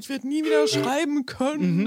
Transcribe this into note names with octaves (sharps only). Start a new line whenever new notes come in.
A4
C3 D4